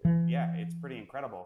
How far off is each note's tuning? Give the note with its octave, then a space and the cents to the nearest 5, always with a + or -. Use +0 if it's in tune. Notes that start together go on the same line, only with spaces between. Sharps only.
E3 +40